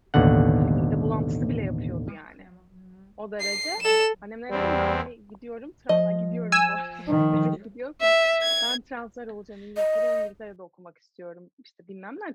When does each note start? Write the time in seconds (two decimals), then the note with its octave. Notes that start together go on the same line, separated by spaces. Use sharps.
0.14 A1 D#2 B2 D3 F#5
3.40 C7
3.81 A4 E7
4.50 E2 G3 C4
5.89 F3 D#5
6.52 G#5 E6
7.09 D#3
8.01 E5
8.42 G#6
9.77 D#5